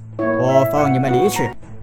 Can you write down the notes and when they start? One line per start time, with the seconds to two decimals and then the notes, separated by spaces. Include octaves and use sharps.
0.19 A#3 E4 C#5
0.49 E5
0.77 F#5
1.07 B3 F#4 F#5
1.36 A#5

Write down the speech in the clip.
我放你们离去，